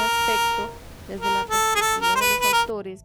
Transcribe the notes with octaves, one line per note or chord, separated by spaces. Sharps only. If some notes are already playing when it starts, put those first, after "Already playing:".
Already playing: A#4
A#4
A4
G#4
A4
A#4
C5
B4
B4
A#4